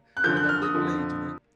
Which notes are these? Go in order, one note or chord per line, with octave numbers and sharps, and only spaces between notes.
F#6
F#2 D3 F3 G6
F#6
F6
D#6
F2 D3 F3